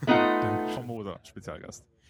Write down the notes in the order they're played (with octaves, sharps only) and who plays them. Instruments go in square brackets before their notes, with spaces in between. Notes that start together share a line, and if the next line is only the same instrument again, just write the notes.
[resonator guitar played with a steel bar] A3 B3 D#4 F4 F#5